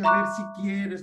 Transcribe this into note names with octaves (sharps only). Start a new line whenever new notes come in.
E5 A#5 C#6 D6 F#6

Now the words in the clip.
a ver si quieres,